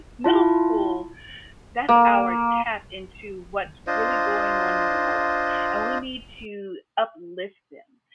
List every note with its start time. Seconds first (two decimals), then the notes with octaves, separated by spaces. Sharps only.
0.24 E4 F4 A5
1.89 A#3
3.87 D4 F4 C5 D#5